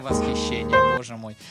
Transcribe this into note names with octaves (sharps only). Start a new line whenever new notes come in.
D#2 D#3 G#3
C5